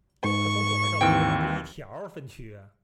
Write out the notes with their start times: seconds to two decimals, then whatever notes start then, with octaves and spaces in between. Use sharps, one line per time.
0.24 G#2 C#6
1.01 D#2 E3 C4 G5